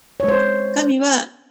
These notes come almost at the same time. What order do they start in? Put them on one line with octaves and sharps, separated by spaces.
C#5 G#3 C5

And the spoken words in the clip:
神は